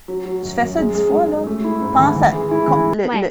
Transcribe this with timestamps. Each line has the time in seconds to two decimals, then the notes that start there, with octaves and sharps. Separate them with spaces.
0.08 F#3
0.26 F#3
0.43 F#2
0.61 F#2
0.78 G#3
0.95 G#3
1.12 G#3
1.29 G#3
1.47 A3
1.64 E4
1.82 G#2
1.99 E3
2.16 E3
2.33 G#3
2.51 E4
2.68 E3